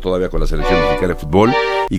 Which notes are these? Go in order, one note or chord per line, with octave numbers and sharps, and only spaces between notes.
D4 F#4 B4 D5
G4 A#4 D5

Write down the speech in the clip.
todavía con la selección mexicana de fútbol y